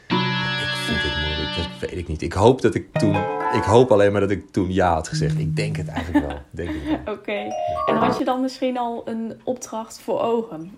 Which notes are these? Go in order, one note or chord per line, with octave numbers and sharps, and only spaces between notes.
C3 F#3 D4 B5 G#6
D#3 D#5
A4 C5 G#5 B5
D3
E4 F#5 A5
B4 C#5
D#3
D5 F#5
D#5 F5
C#6 D6
C3 D#3 A#3
B1 A3 B3